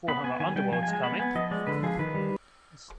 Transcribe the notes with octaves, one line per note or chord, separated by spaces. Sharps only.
B3 B5
B3 G#5
D#3 G#5
G3 G5
F3 G#5
G#5
G#3
G#5
B3 B5
B3 G#5
F3 D#5
G#3 D5
D3 B4
F3 G#4
D#3 B4
G3